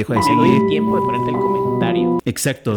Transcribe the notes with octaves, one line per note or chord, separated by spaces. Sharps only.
E3
B5
D4
A2
G3
A2
C2
B2
B2
C2 B5
C2
B2
F3
B3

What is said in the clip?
dejo de Me doy el seguir? tiempo de ponerte el comentario. Exacto,